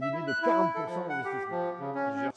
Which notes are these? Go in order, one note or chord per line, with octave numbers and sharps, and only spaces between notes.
E5
E4
F#6
E4
A4
F3
F#5
G4
F3
C#3
C#4
C#4